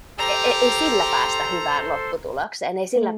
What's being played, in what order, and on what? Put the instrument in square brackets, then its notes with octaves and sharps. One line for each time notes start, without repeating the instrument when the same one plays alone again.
[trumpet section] G4 [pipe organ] A4 C5 C6 [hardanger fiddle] A#5